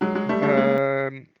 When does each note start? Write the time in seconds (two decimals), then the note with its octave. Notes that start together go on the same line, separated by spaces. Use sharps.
0.01 F#3 G#3
0.15 F#3 G#3
0.29 G3 A3
0.42 G3 A3
0.57 G#3 A#3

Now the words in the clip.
Mmh. hem,